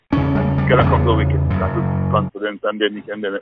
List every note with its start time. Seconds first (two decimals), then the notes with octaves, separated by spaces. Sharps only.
0.12 E2 C#4
0.17 C#3
0.35 G3
0.58 G3
0.81 E2 C#3 B3
1.50 F#2 C#3